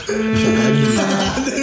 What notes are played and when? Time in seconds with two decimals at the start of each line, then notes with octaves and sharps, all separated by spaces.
0.12 A3
0.96 G3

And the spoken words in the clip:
Siapa lagi?